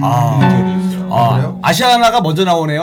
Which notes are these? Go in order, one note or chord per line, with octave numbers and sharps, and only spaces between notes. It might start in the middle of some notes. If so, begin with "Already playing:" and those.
F#3 A5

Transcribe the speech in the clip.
아. 이렇게 돼 있어요. 아, 그래요? 아시아나가 먼저 나오네요.